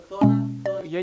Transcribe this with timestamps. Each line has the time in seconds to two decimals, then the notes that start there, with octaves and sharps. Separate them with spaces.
0.21 B2 G#3 C#4
0.66 D5